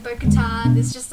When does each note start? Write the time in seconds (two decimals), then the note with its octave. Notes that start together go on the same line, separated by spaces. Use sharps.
0.24 E2 D3 G#3
0.65 B2 B3 D4